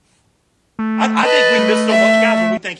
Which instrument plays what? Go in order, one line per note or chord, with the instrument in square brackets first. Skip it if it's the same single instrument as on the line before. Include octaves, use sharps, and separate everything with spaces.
[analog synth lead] A3
[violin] B4 D#5 [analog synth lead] A5
[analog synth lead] A3
[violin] E5